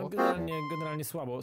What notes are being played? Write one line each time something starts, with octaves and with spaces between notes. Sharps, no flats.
A#3 C4 F4 F#4 G#4 C5
E2
C6